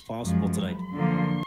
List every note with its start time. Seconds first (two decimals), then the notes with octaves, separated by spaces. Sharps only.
0.23 F#2 F3 G#3
0.94 D3 F3 A#3